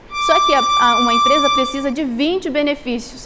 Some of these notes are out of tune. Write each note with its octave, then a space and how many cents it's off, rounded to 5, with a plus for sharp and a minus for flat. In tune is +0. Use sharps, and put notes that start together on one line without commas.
D6 +0